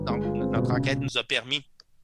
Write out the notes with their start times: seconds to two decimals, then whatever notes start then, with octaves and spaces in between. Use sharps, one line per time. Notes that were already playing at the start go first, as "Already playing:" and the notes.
Already playing: G1
0.10 G#3
0.25 F4
0.40 C4
0.56 B2
0.72 C#3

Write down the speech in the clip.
Donc, notre enquête nous a permis